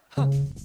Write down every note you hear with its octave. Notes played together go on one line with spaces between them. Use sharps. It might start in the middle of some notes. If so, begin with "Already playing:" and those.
C#3